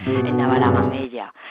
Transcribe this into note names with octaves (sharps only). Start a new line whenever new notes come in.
C3
B2
B2
C3
C#3
G2
F#2